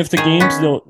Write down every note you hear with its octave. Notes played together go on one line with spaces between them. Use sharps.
D#3 G#4
B3 C#4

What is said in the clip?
of the games they'll